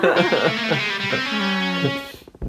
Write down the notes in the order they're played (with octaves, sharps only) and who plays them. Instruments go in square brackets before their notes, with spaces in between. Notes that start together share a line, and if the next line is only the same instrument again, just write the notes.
[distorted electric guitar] A#3
A3
A#3
A3
G3
G#3
G3
G3
C4
C#4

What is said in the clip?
うんはい。